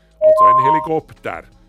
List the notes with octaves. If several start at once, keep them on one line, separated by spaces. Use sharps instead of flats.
D#5
C6
A#5